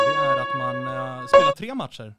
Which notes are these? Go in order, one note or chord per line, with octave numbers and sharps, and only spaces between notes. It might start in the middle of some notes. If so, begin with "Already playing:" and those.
Already playing: C#5
C#5